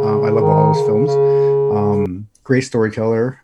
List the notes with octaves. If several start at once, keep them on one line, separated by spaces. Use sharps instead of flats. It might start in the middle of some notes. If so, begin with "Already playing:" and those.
Already playing: C#3
D#3
C#3
C#3
C#3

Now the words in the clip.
Um, I love all those films. Um, great storyteller.